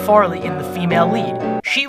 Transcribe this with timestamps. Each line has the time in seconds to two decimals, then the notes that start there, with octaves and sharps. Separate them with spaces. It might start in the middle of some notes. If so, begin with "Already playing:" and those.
Already playing: F#2 F#3 B3 D4
0.41 F#2 F#3 B3 D4
0.90 B2 F#3 A3 D4 G4
1.39 B2 F#3 A3 D4 G4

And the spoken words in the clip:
Farley in the female lead. She